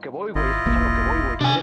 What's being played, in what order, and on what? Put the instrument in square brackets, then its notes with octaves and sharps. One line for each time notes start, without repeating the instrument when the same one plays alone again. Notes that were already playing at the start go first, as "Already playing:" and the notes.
[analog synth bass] G#1 [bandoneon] E4 F4 D#5
[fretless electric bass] E1 A#3 [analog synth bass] A#1
[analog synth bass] C3 [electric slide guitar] D4 G#5